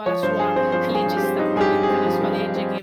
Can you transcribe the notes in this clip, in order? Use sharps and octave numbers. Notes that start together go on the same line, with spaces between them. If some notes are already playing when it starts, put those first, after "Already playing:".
F3 C#5
G2 C5
G2 G#4
C4 C5
F3 C5
G2
G#4
G2
G4
C4
F3 D#4
G2 G#4
G4
G2
G#4
C4
F3
G2
G2
C4